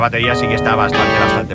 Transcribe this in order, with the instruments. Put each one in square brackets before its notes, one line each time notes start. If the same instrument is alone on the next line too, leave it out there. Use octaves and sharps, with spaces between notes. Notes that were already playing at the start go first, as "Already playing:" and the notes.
[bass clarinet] E2 [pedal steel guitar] D#5
[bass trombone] A2 [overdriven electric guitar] G3 [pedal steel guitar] G#4 C#5